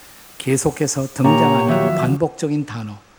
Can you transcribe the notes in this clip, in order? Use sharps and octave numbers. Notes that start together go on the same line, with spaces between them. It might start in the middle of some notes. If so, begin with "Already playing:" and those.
A#2 A#3 G4 C#5 A#5
D#2 F3 F#3 E5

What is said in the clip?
계속해서 등장하는 반복적인 단어